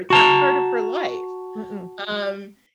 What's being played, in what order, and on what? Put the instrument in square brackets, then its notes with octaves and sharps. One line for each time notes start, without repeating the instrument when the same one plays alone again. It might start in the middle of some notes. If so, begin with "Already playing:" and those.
[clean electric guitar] F#4 A5 A#5